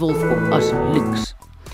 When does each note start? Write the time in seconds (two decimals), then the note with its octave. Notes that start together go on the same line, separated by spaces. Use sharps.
0.09 E3 A4
0.23 B4
0.29 A2
0.37 B4
0.51 B2 A4
0.72 E2
0.93 A2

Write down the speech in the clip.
Wolfkop as luks